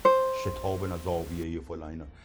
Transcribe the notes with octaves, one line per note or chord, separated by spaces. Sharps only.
C5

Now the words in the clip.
شتاب نزاویه فلان اینا.